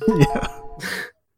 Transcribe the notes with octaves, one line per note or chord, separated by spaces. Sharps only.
A4
B5
G#5
F5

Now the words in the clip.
yeah,